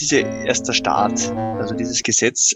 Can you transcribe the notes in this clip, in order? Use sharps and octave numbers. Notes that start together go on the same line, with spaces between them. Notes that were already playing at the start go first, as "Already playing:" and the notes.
G2
F2 A2
E2
F2
G2 A#2
F2
G2
A2
G2
F2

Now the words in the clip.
ist ja erst der Start. Also dieses Gesetz,